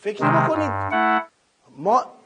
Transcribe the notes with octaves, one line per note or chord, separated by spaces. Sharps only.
C3 D#3 G#3
G2
A3 E4 F#5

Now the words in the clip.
فکری بکنید. ما